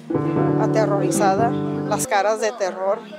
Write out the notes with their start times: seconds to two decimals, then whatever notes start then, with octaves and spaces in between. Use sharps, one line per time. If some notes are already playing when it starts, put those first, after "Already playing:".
0.10 E3
0.14 D3
0.25 E3
0.36 D3 F#3
0.48 D3
1.04 E3
1.14 E3 G3
1.26 E3
1.38 D3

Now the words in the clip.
aterrorizada, las caras de terror